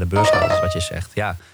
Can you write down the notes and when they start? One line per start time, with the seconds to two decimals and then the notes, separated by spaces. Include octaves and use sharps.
0.16 D#4
0.25 D#5
0.33 D5
0.42 E5
0.50 D#5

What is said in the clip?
de beurs gaat. Dus wat je zegt, ja,